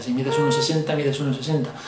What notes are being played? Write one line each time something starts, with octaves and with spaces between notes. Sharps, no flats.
A#4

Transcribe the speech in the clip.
Si mides 1,60, mides 1,60.